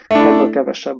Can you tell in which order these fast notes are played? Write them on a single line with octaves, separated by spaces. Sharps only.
A3 D4 E4